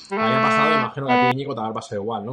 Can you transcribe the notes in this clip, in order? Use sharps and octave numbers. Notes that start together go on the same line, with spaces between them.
G3
A3
B3